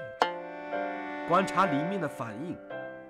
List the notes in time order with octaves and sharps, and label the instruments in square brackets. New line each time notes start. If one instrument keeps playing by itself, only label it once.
[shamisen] F3 [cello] D4 F#4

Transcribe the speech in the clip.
置，观察里面的反应。